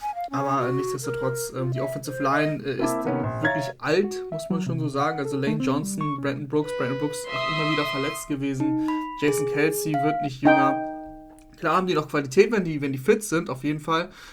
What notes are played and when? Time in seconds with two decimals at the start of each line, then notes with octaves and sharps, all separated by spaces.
0.02 G#5
0.15 F5
0.30 C#4
0.59 F#4
1.03 A#4
1.57 F4
1.74 E5
2.05 C5
2.31 D#5
2.79 A#3 C4 E4 E5 A5 D6
3.04 C3 D#3 A#3 B3 C#4
3.23 A#1
3.43 C#5 E5 F5 A#5 G#6 A6
4.04 F#4
4.32 E5
4.51 F#3
4.66 C3
5.00 F#5
5.25 A4
5.47 A3
5.60 C4
5.83 G3
6.01 C#6
6.18 C#4
6.64 B4
7.28 E5 C6 D#6
8.60 D#4
8.88 B5
9.28 G#4
9.94 F5
10.45 D#4 G5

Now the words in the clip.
aber nichtsdestotrotz, ähm, die Offensive Line äh, ist wirklich alt, muss man schon so sagen. Also Lane Johnson, Brandon Brooks, Brandon Brooks auch immer wieder verletzt gewesen. Jason Kelsey wird nicht jünger. Klar haben die noch Qualität, wenn die, wenn die fit sind, auf jeden Fall.